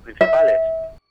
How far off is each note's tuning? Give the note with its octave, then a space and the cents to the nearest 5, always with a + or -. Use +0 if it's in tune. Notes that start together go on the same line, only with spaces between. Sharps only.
E5 -25